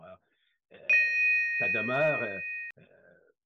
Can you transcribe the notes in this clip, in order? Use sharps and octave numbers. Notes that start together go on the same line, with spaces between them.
A#6 D#7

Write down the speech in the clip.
Alors, ça demeure,